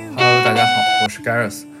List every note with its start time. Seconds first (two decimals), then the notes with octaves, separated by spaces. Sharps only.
0.19 F#4
0.57 F#5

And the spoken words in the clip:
Hello，大家好，我是 Gareth，